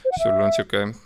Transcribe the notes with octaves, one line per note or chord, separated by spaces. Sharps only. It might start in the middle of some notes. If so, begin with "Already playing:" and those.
C5
F#5
E5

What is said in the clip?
sul on sihuke,